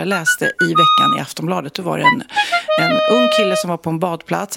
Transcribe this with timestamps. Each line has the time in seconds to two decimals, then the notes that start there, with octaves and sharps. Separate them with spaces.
0.10 F6
0.26 F#6
0.43 G#6
0.58 F#6
0.74 D#6
2.03 B5
2.35 G#5
2.51 F5
2.67 D#5
2.78 F5
2.90 D#5